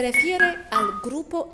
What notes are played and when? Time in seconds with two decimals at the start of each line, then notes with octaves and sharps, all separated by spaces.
0.14 C#7
0.40 G#6
0.76 D#6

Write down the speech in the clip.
refiere al grupo